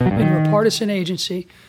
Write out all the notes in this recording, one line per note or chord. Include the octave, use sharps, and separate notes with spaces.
B2
F#3
G2
A#2
D#3